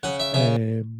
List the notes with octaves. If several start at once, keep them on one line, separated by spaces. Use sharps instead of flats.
C#3 F#5
E5
C#3 E5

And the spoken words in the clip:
eh,